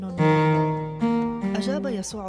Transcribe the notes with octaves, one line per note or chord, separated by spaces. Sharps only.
D#3
A#3
G3